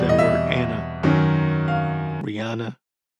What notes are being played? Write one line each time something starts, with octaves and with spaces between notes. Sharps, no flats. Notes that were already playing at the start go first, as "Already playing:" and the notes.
Already playing: E2 B2 G3 D5
D#5
E5
F#2 D#3 F#3
F5